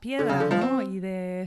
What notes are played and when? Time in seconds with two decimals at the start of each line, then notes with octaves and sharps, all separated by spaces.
0.19 D3
0.29 C#3
0.40 D3
0.51 F3
0.61 C4